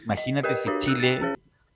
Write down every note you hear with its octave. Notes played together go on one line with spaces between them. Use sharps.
D#5
G4 A#4 B4 D#5 G5
D4 F#4 G4 C#5
E6 F#6 C#7
G5 A6
C#4 G#4 C#5